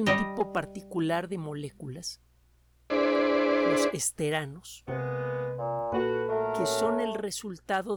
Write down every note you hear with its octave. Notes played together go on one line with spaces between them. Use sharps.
G3 D#5
D4 E4 G#4 B4 C5 D5
C3 G#3 A#3 B3 B4
A#2
A#2 F#4 A4 B4
F#3 A3 A#4
C#4